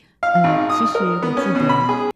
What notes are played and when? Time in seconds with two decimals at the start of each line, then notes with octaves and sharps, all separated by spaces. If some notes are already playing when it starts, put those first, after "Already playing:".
0.23 F5
0.44 G#1
0.70 D#6
0.95 A#4
1.22 B3
1.37 C#4
1.55 B2
1.69 B5
1.89 G#4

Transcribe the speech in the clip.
呃，其实我记得